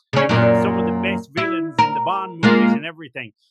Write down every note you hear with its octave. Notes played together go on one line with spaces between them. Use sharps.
C#3 C#4
F#2 A#2
E4
A#4
G#3 A#3 F4